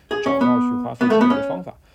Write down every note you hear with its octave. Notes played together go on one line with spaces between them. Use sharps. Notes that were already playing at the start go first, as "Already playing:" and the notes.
G#4
C#4
B3
B3
A3
B3
C#4